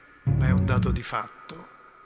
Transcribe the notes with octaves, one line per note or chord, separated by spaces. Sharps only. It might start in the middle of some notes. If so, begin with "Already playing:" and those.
C2 G#2 C#3
F#2 F#3
A1
B1